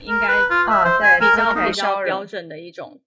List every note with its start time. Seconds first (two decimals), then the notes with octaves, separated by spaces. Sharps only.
0.09 A#4
0.29 B4
0.51 F4
0.70 E5
0.85 C5
1.03 G#5
1.21 A#4
1.37 A#4
1.56 D#4